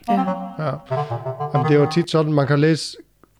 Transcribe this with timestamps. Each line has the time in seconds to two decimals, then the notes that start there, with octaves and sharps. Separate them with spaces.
0.08 A#3
0.17 C4
0.27 F#3
0.91 C3
0.96 D3
1.11 A#2
1.25 C3
1.40 D3
1.54 D3
1.63 D#3
1.74 D#3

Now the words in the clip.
Ja, Ja. Jamen, det er jo tit sådan, man kan læse